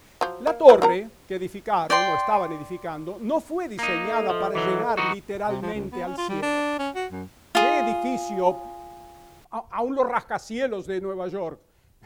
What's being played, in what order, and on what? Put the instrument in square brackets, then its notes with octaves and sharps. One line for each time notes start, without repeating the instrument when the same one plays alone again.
[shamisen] F3 F#3
A#3
E3 G#3 E4
C4 A#4 A#5
[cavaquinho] D5 G5 C6
[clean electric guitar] A#3 D#4 [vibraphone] A#5
[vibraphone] A4 D#5 E5
[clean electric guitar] F3
E3 F#3
E3 D#4 F#4
[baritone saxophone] C3
F3
C#2
B3
C#4
F4
G3
D4
C#4
F#4
F#2
[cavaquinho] F4 G#4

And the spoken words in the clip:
La torre que edificaron o estaban edificando no fue diseñada para llegar literalmente al cielo. ¿Qué edificio, aún los rascacielos de Nueva York,